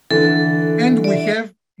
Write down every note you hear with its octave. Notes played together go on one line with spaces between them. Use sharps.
D3 E3 A4
D5 E5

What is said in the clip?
And we have